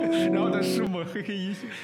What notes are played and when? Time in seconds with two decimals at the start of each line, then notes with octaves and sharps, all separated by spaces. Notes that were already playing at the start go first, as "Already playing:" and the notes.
Already playing: E4
0.14 C#3 F#3 B3